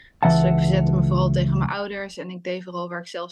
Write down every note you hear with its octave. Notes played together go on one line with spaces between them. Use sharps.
C#2 E3 E5 F#5 A5